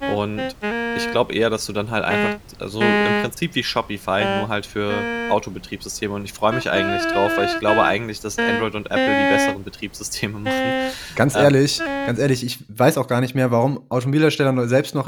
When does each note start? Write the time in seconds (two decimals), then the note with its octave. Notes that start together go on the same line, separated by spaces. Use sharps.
0.02 C#4
0.37 C4
0.63 G#3
0.71 A#3
2.10 G#3
2.81 G#3
4.20 G3
4.90 A#3
6.52 E4
6.75 E4
6.89 F4
7.00 E4
7.13 F4
7.26 E4
7.38 F4
7.52 E4
7.68 E4
8.38 A#3
8.96 C4
9.08 C#4
10.46 C4
11.79 E4
11.86 C#4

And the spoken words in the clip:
Und ich glaube eher, dass du dann halt einfach, also im Prinzip wie Shopify, nur halt für Autobetriebssysteme und ich freue mich eigentlich drauf, weil ich glaube eigentlich, dass Android und Apple die besseren Betriebssysteme machen. Ganz ähm, ehrlich, ganz ehrlich, ich weiß auch gar nicht mehr, warum Automobilhersteller selbst noch